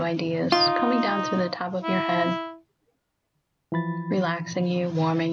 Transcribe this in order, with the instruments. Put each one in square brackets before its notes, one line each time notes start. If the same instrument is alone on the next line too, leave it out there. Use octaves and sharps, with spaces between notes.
[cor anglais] D#4 [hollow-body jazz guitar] F4
[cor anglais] E4
[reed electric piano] E3 F3 B5 A6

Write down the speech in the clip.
ideas coming down through the top of your head, relaxing you, warming